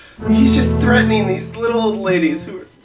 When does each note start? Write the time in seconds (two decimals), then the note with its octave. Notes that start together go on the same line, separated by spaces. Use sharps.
0.22 E2 B2 A3
1.69 A3
2.06 F3